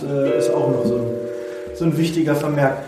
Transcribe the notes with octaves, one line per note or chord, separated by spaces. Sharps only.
E4 F#4 A#4 B4 D5